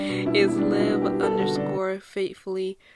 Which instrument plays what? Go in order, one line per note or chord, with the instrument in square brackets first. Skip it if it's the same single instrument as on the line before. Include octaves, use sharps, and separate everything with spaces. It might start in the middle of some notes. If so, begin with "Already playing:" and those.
Already playing: [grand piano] G3 D4
B2
B2 E4
B3
E4
G3 D4
B2 F#4
E4
B2
G4
B3
G3 A4
D3 F#4
D3 D4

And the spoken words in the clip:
is live underscore faithfully